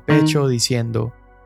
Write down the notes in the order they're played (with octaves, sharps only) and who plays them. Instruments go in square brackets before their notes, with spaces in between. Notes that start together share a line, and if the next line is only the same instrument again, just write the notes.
[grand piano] D#3